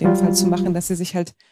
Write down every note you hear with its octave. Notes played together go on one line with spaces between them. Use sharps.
F#3 G3 F4